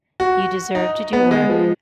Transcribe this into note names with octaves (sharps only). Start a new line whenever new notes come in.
F#4
D#4
B3
G#3
F3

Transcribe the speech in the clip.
You deserve to do work